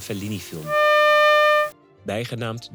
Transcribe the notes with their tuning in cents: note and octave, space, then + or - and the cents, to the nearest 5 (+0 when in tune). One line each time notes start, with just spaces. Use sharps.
D5 +40